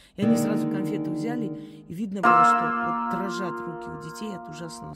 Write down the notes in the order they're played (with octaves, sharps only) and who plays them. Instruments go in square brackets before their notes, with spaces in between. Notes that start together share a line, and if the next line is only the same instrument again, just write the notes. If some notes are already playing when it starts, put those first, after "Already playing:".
[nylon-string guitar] D3 D#3 G#3 A#3 D#4 A4
[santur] A#3 F4 E6